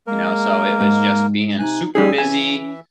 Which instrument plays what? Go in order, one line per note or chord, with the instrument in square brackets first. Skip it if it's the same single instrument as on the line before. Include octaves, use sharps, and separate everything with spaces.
[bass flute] G#3 [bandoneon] A#3 A#4
[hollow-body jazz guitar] G#2
[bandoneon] C3 G#5 F#6 [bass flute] D#4
[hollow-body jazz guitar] G3 D#4 G#4 [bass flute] C#4 [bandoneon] G#5 D#6 E6
[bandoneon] E3 E5 [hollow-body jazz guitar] G#5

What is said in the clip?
You know, so it was just being super busy,